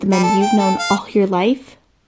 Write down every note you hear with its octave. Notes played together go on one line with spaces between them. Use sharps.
G3
A4
G5
A4
F5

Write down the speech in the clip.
the men you've known all your life,